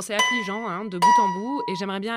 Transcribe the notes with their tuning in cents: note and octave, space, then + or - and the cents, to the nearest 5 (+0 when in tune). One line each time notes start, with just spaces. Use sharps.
B5 +20
B5 -35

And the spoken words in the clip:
c'est affligeant, hein, de bout en bout, et j'aimerais bien